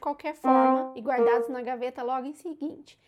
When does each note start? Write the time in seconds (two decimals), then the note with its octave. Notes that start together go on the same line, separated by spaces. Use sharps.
0.45 C4
1.18 A#3